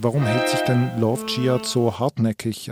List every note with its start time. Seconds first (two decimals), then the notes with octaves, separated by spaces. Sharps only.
0.18 D#4 F4 C5 E5 G5
1.13 A3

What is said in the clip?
Warum hält sich denn Love Jihad so hartnäckig?